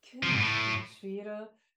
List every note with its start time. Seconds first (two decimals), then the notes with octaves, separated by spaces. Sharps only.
0.23 F3
0.29 C3
0.34 G#2
0.40 A2